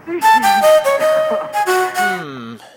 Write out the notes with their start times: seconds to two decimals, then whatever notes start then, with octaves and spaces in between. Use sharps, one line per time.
0.23 A5
0.43 G5
0.62 D#5
0.85 C#5
0.99 D#5
1.54 G#5
1.66 F#4
1.96 F#5